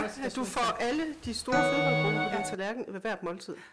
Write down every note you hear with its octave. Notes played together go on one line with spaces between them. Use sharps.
D#3 B3 C#5 F#5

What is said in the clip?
er, at du får alle de store fødevaregrupper på din Ja. tallerken ved hvert måltid.